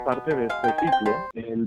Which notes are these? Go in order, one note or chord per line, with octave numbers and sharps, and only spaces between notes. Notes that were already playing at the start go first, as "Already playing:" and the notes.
Already playing: B2
B3
B2
G#3 F5
D#3 G5
G#5
C4
G5
G3 C5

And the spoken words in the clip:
parte de este ciclo, el